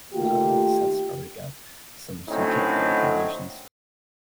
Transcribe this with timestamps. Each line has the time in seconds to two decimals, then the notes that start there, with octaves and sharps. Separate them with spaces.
0.13 D#3 A3 A#3 F4 G4
2.28 A2 D3 F#3 C4 C#4 D#4